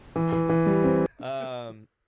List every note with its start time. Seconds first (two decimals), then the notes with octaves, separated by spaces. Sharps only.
0.16 E3
0.32 E3
0.49 E3
0.66 G3
0.84 C4